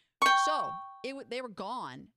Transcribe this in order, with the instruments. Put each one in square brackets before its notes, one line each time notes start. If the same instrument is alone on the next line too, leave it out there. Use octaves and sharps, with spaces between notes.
[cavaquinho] G5 C#6